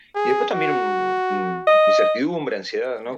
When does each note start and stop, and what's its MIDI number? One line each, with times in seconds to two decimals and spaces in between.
0.15 0.47 68
0.53 1.70 66
1.67 2.15 75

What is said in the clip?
Y después también un- un incertidumbre, ansiedad, ¿no?